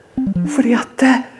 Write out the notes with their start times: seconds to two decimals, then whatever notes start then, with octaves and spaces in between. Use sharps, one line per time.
0.17 C4
0.26 G3
0.35 F3
0.44 D4